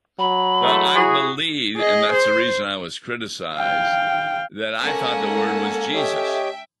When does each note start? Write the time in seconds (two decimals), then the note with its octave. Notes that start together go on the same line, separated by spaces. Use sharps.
0.19 F#3 B5
0.62 E3 G#3 A3
0.96 E4 F#4 G#4
1.77 G#4 D#5
2.12 C5
3.55 F5 G5
4.81 G#3 A#3 C#4 A4 F#5 A5
5.95 G4 C#5 D#5 E5 G5